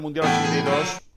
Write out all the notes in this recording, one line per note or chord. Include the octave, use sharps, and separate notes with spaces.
A2 E3 G3 B3 D4 G5
E2 G#4
D3 F3 F#3